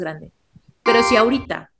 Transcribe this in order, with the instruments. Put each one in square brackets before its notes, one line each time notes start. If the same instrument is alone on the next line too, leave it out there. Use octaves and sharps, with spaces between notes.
[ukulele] F4 G4 A#5 [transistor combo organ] C6 D6